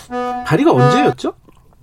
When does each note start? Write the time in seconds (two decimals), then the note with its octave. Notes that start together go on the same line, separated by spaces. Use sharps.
0.11 B3
0.76 B3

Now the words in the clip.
발의가 언제였죠?